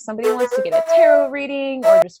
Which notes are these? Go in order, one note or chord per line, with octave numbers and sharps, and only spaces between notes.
A4
B4
B4
C5
E5
E5
E5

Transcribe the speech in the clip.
somebody wants to get a tarot reading or just